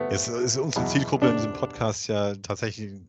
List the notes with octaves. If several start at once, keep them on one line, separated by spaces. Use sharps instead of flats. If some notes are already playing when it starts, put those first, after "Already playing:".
Already playing: A3 B3
E2 B2 F#3
D4